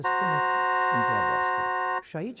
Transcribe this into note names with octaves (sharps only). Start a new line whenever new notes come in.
F#4 C5 A#5